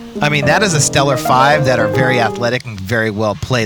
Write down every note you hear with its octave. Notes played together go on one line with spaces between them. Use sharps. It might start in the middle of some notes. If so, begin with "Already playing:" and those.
Already playing: A#3
G#3
F2 D5
F1
D#3
D#5
A#3 F5
D5
D#2 C5
C5
D#3 C5
G#4
G3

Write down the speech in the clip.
I mean, that is a stellar five that are very athletic and very well play